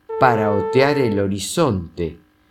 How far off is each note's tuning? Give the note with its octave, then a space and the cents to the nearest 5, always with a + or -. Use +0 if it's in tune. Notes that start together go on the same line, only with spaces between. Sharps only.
A4 +15